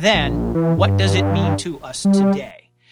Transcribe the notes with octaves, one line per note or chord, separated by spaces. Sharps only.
A#1
E3
G2
G3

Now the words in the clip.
then? What does it mean to us today?